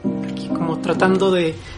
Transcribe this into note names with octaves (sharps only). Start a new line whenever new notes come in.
C3 D#3 G3
C4 D#4
C3 D#3 G3